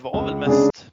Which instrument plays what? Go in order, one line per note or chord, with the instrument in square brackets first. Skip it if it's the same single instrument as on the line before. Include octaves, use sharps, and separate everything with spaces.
[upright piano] C#2
C#3 G#3 D4 G#4